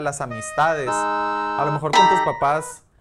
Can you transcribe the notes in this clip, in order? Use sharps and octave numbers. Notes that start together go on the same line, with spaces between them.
D#5
G#3 D#4 E6
D#4 G4 A4 A#5 B5
B4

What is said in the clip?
las amistades. A lo mejor con tus papás